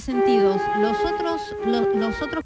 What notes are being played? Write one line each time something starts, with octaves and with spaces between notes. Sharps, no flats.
G4
G#4
G4
A#4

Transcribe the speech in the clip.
sentidos, ¿los otros, los otros